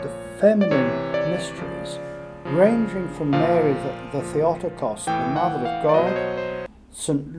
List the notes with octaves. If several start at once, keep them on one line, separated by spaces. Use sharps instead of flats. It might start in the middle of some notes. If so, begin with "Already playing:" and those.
Already playing: A#2 F3 C#5
D5
C3 E3 C#5
D5
C#3 F3
C#3 F3
A#2 F3 F5
A#2 F3
A2 E3 G5
F#5
F5
D5
B2 F#3 D#5
C5
C#5
C5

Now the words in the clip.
the feminine mysteries, ranging from Mary the, the Theotokos, the Mother of God, St.